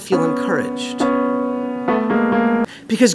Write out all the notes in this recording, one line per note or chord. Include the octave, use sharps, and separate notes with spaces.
B3 C#4
B3 C#4
A3 B3
G#3 A#3
G#3 A#3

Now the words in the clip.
feel encouraged. Because